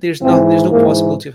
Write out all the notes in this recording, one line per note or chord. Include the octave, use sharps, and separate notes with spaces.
G#2 E3 C4
G#2 E3 A#3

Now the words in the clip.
there's not there's no possibility of